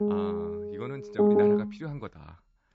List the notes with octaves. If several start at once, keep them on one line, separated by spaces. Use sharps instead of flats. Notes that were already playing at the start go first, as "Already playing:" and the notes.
Already playing: G#3
G#3
G#3